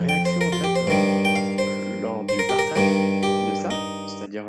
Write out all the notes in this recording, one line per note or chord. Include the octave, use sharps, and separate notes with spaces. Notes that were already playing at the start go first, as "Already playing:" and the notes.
Already playing: F2 F3
G5
C5
A#4
F4
G4
C5
G2 D#3 G3
G5
F5
C5
C5
A#4
G4
A#4
G2 D#3 G3
G4
D#4